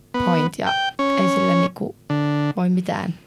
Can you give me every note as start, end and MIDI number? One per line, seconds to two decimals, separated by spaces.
0.14 0.47 59
0.67 0.89 79
0.99 1.66 61
2.10 2.51 50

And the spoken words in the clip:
point ja ei sille niinku voi mitään.